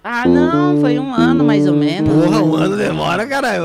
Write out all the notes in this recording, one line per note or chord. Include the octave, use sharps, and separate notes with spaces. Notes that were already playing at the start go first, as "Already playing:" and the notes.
F2
D3
E2
D3
D#3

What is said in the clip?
Ah, não, foi um ano mais ou menos. Porra, um ano demora, caralho.